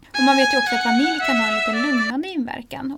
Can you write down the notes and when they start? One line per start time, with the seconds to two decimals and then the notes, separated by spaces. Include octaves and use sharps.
0.14 G#5
0.68 F#5
1.22 E5
1.75 D5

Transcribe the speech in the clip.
Och man vet ju också att vanilj kan ha en lite lugnande inverkan.